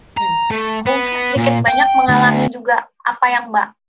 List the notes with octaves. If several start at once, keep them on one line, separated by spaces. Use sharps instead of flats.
A#5
A3
B3
A#2
G5
D2